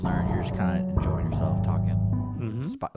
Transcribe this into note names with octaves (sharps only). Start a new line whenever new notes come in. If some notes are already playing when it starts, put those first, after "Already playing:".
D1 C#2 F#2 B2
F1 G2
F#3
G#1 E2 A#3
G#1 F#2 C3
B3